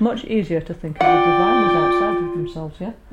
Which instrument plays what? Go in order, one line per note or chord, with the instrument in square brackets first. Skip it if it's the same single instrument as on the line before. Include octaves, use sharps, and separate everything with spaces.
[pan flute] F4 [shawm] D5 [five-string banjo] F#5 [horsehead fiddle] G5